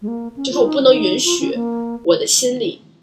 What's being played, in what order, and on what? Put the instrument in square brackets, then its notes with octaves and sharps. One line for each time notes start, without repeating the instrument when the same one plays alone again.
[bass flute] G#3
A#3
C#4
F4
D#4
C#4
D#4
F4
C#4
A#3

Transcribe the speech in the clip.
就是我不能允许我的心里